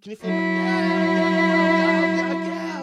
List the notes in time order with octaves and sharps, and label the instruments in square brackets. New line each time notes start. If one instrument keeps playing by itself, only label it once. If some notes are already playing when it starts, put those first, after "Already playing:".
[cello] F#3 E4